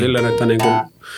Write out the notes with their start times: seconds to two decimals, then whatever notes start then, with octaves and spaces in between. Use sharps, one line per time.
0.17 A#4
0.59 A2 F#5